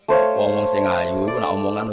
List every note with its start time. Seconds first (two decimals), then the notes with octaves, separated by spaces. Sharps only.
0.08 A3 C5 C#5 F5
1.27 D5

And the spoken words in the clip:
Wong-wong sing ayu iku nak omongan